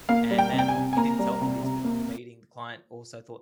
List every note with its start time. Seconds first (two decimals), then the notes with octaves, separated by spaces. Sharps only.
0.09 A#3 F5
0.31 G3
0.38 G5
0.53 C3
0.59 G5
0.68 G#5
0.75 C3
0.93 G#5
0.97 A#3 A#5
1.19 G3
1.41 C3
1.62 C3
1.84 A#3